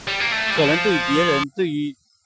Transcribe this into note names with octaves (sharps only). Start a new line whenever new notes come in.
G3
A#3
A3
G3
F3